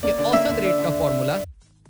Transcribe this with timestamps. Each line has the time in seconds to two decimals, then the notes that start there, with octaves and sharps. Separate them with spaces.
0.03 A#3 D5
0.18 D3 D5
0.33 A#3 E5
0.49 D3
0.64 D4
0.79 D3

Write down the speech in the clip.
के औसत रेट का फॉर्मूला